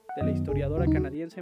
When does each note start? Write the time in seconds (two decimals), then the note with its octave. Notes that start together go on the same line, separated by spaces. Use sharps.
0.09 F#5
0.21 F#2 D#3 F#3 B3 D#5
0.49 G#1 F#2 C#3 G#4
0.77 D#2 C#3 F#3 F#4
0.87 D#4
0.97 F#4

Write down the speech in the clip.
de la historiadora canadiense